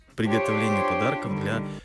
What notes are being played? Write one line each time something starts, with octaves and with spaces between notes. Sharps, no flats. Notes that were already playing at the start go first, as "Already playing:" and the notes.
D4 F4 G4 C5 C#5
D3 D#3 G3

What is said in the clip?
приготовлению подарков для